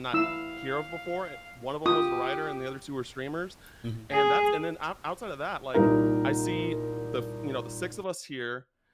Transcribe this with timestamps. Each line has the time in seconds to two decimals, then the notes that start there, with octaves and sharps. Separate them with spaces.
0.14 E4 F5 E6
1.86 F4 G4 D#6
4.10 G#4
5.74 C2 A#2 G3 D#4 A#4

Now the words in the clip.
not hear of before. One of them was a writer, and the other two were streamers. Mhm. And that's and then outside of that, like I see the you know the six of us here